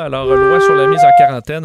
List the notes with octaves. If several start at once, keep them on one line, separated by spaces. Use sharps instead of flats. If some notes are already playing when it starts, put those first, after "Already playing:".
G4
F5